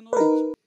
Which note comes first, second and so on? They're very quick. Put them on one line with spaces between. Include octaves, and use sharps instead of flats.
B4 A#4 D#4